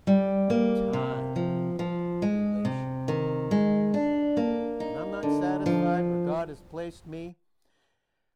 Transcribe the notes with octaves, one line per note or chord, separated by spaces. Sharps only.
G3
A#3
C3
F3
F3
G#3
C3
D#3
G#3
D4
A#3
D#4
D3
F3